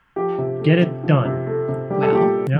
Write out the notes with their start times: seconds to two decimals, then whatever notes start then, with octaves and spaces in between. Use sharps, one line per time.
0.16 F3 G4
0.38 C3
0.60 A3
0.81 C3
1.03 F3
1.25 C3
1.47 A3
1.69 C3
1.90 G3 G4
2.03 A4
2.12 A#2 G4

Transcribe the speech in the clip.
get it done. Well, Yeah.